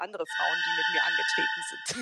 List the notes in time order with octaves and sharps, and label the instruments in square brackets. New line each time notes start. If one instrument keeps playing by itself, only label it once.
[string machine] A5 F#6 G6 A6 A#6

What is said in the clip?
andere Frauen, die mit mir angetreten sind.